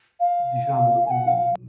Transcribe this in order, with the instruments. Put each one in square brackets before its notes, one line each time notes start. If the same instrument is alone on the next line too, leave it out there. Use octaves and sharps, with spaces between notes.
[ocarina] F5
G#5
F#5
F5